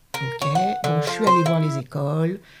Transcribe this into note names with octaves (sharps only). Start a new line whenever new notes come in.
A#4
C#5
F#5
D3
F3
C5
E4